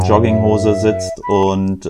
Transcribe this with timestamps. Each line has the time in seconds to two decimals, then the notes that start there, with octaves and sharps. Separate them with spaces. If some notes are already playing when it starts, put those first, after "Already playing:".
Already playing: F#2
0.29 E5
1.23 B5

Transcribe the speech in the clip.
Jogginghose sitzt und